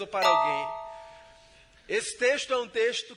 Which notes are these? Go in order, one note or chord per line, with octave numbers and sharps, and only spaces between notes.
E5 A5 A#5 D6 D#6